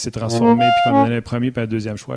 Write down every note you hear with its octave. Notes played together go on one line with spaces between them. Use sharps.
A#2
A#3
F5
C#4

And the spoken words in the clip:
s'est transformé, puis qu'on a donné un premier puis un deuxième choix.